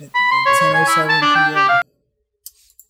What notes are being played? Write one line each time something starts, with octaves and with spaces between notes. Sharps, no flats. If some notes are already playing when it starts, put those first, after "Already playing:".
B5
C6
C#5
C#5
G#5
E4
A5
D4
G5
G4
F5